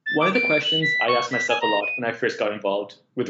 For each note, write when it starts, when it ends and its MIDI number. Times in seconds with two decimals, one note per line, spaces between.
0.06 0.19 93
0.20 0.30 86
0.34 0.63 98
0.64 0.80 102
0.82 1.06 95
1.08 1.26 85
1.31 1.47 95
1.49 1.59 80
1.61 1.80 82
1.82 1.97 99